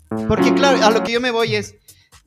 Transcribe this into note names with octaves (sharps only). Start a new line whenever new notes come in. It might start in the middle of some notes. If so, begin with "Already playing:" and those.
A2
F#3 C#4 F4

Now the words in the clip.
Porque claro, a lo que yo me voy es,